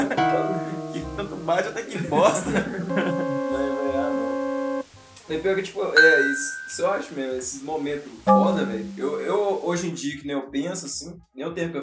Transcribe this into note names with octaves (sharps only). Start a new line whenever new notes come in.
D#3 E4 E5 F#5
C#4 C5
F#6 G6
G3 C5 G#5 D6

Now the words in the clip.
Que tanto bate até que bosta. Vai ganhar, não. Mas pior que, tipo, é, isso, isso eu acho mesmo, esses momentos foda, velho. Eu, eu, hoje em dia, que nem eu penso, assim, nem o tempo que eu